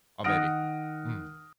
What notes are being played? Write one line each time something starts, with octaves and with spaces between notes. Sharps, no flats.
D#3 F#5 D#6 F6 A#6 D7